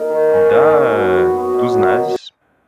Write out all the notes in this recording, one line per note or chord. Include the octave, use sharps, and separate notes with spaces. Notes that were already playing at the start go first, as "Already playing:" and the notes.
Already playing: A#3 D#4 F4 A#4
D#3
A#3 C#4
D#3
A#3 C#4
F#3
B3 F#4 B4
F#3
B3 F#4 B4
B2
F#3 A#3
B2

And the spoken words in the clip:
da dos nazis.